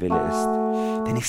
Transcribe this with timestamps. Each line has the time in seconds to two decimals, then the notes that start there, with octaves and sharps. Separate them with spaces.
0.10 A3 F#4 G#5